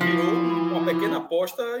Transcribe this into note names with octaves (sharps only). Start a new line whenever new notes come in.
E3 F3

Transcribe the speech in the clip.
virou um, uma pequena aposta